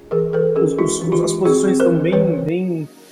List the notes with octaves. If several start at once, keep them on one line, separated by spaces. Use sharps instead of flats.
E3 G#4 A#4
E3 A4 B4
C#4 G#4 A#4
G#3 E4 F#4
E3
F4 G4
G#3
C4 F#4 G#4
C4
A#4 C5
E3
E3 B4 C#5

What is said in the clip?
os, os, as posições estão bem, bem